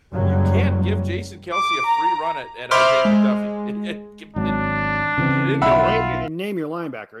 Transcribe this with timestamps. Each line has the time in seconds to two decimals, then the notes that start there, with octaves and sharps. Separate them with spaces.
0.13 F#1 F#3 G3
1.53 D6
1.86 A#5
2.71 C5 E5 B5 C6 D6 F6
3.05 G#3
4.36 G#1 F#3 D4
5.18 C#3 E3 C4
5.62 B1 F4 E5 F#5 B5